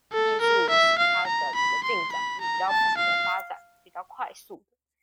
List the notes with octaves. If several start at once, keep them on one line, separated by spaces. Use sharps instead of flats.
A4
A#4
E5
F5
A#5
B5
C6
B5
A#5
A5
F5